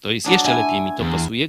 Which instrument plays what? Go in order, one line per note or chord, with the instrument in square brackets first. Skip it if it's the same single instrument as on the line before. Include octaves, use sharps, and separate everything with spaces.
[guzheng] F#3 D4 G#4
[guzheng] A3 E4 [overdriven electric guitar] G#5
[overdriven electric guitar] E2